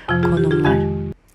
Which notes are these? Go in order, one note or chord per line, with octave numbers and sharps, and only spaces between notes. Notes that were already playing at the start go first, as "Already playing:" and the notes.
F2 C3 F3 F4
F4 G#4
G4
F4 G#4
F2 D#3 G#3 G4